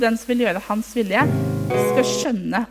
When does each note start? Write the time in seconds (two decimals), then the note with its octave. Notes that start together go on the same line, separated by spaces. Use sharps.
1.20 G#2 C3 D#3 A#3 C#4 A#4
1.70 B2 G#3 F#5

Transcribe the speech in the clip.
den som vil gjøre hans vilje, skal skjønne